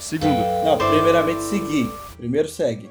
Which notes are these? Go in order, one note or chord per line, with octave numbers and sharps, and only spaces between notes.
F#2 A4 B4 F5 G5
G1 E4 C5 D5 E5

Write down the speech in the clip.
Segundo, Não, primeiramente seguir. Primeiro segue.